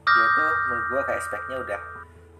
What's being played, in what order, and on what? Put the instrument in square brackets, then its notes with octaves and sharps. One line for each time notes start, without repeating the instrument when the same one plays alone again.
[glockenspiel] D6 D#6 F6 G6 A#6